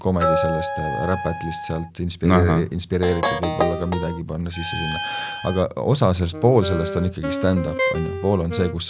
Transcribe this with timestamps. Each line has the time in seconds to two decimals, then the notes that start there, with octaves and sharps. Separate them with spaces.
0.21 C#5 G#5 E6
3.03 A#3 C4
3.23 A#3 B3 C#5
3.43 D#3
3.60 G4 D#5
3.92 A#4
4.55 G#5 G6
6.33 D#3
6.61 G3
7.23 C#4
7.56 C4
7.79 C5
7.95 G4
8.50 A#3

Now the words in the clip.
comedy sellest äh, Rap Battle'ist sealt inspireeri-, inspireeritud võib-olla ka midagi panna sisse sinna. aga osa sellest, pool sellest on ikkagi stand-up on ju, pool on see, kus